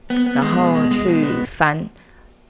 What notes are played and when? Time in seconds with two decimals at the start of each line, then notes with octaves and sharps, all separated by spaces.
0.10 B3
0.26 B3
0.42 G#3
0.58 B2
0.75 G#3
0.91 G#3
1.07 B2
1.23 B3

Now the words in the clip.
然后去翻，